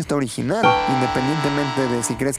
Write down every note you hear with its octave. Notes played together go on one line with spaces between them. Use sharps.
D3 E4 B4 G5 A5 A#5 C#6